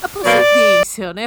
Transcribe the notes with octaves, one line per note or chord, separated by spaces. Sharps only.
B2 F#3 A#3 D5